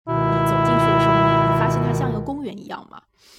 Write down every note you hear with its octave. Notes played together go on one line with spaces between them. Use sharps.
C#2 B2 D#3 E4